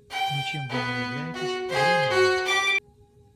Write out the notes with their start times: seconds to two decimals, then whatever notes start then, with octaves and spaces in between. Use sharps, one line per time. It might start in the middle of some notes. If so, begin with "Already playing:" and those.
0.10 G5
0.69 B3
1.34 F#4
1.69 G#4 C5
2.09 F#4
2.45 G4 D6